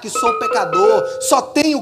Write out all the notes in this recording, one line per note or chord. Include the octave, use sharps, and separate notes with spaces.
A#4
A4
A#4
B4
C5
A#4
B4
C5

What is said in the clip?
que sou pecador, só tenho